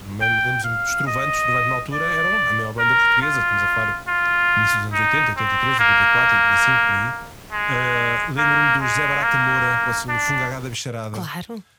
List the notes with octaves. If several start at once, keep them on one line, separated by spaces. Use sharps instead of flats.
G5
F5
D#5
D5
A#4
F4
F4
D#4
C4
A#3
G#3
A#3
G#3
A#3
D4